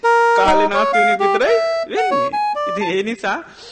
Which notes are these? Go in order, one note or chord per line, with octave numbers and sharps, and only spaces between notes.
A#4
D#4
C#5
F5
G4
E5
F#5
C#5
G#5
D5
A5